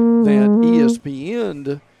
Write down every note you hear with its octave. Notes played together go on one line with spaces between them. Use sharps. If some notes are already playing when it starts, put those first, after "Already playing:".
Already playing: A#3
G#3
A#3